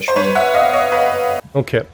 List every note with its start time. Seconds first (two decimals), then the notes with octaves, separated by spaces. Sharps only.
0.08 C5
0.16 B4 C#5
0.35 E5 F#5
0.54 D#5 F5
0.73 C#5 D#5
0.92 B4